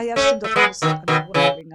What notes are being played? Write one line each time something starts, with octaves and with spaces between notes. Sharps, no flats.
A3 C#4
A3
G#3 B3
B2 D#3
B2 D#3
C#3 E3